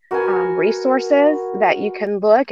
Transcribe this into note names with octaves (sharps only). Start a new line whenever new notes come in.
F#4 A#4 B4 G#5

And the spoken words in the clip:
um, resources that you can look.